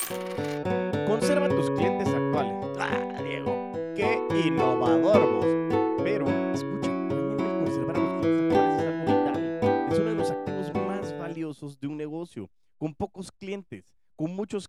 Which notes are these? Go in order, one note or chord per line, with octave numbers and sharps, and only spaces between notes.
F#3 B3
D3
F#3 B3
D3
F#3 B3
C#3
G3 B3
C#3
G3 B3
C#3
G3 B3
C#3
G3 B3
E3
B3 F#4 A4
E3
B3 F#4 A4
E3
B3 F#4 A4
E3
B3 F#4 A4
C#3
F#3 C#4 E4
C#3
F#3 C#4 E4
C#3
F#3 C#4 E4
C#3
F#3 C#4 E4
E3
B3 D4 G4
E3
B3 D4 G4
E3
B3 D4 G4
E3
B3 D4 G4
D3
G3 B3 D4 F#4
D3